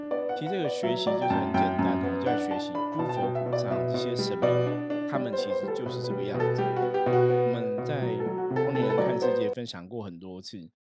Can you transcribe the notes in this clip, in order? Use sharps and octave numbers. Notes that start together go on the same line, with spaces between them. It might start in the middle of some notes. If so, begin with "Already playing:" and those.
Already playing: D4
B3 D5
F#5
B3
F#5
B3
D5
F#3 E5
F#3 D5
G5
F#2 A5
F#2 G5
F#2
B3
D4 F#5
D4 A5
D4 B5
B5
B2 A5
A5
G5
B2
E5
B2
D5
B2 E5
B2
G3
B2 D5
D4
D4
G3 D5
C5
B3
C5
G3 A4
B2 B4
B4
G3
B2
A4
G3 G4
F#4
B3
G4
B2
F#4
B3
B3
B2
F#3
A4
F#3
F#4
C3
A4
C3 A4
B4
A4
F#3 D5
B3 C5